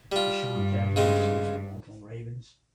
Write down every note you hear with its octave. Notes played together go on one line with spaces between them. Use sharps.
G3 F4
G2
C#3 G#3 C4